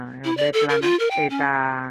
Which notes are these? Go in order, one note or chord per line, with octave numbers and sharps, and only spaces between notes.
E4
D5
A4
A#4
F4
A#4
G5
C#4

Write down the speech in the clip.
B plana, eta